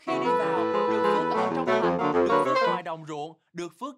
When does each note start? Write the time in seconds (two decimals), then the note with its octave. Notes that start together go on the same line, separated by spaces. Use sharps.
0.08 C#3 E3 E4 F#4
0.24 F2 A4 B4
0.40 C#3 E3
0.56 A2
0.72 F3 G#3
0.87 A2
1.02 F3 G#3
1.18 E2
1.35 B2 F#3 A3
1.51 E2
1.66 B2 F#3 A3
1.82 F2
1.98 D3 F#3 A#3
2.14 F2
2.29 D3 F#3 A#3 B4 C#5
2.44 C3 C#5
2.55 C5
2.61 F3 A#3 B4